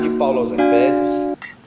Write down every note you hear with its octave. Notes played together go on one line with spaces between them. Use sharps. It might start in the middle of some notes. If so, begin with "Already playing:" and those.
Already playing: A#3 D#4 F#4
D4 F#4 D5 F5 G#5